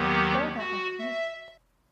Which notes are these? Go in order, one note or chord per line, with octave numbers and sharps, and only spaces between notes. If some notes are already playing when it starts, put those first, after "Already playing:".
Already playing: D#2 D#3 F#3 B3 G4
F#4
E5